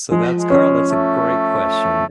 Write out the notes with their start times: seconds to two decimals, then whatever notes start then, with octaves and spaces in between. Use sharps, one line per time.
0.11 F3 G#3
0.38 G#3
0.50 C#4
0.90 A3